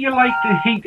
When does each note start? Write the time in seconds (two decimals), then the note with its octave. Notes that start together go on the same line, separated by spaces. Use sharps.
0.13 G5
0.21 F6
0.29 A#5